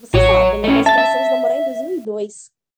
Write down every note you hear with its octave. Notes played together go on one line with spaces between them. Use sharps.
A1 F#3 F#4 C#5
A3 C#4
E5 A5 A6
E5